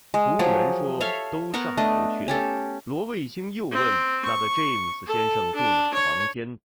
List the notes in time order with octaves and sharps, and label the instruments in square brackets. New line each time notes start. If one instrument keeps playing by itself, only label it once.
[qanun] G#3
F3 F#3 G4 G#4
A4 C#5 E5 F5
B3 A#4 F#5 C#6
A3 D4 D#5
C#4 G4 A4
[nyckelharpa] C4
C#6
A4
D4
C#5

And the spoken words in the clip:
服务员说都上楼去了。罗卫星又问那个詹姆斯先生住哪个房间，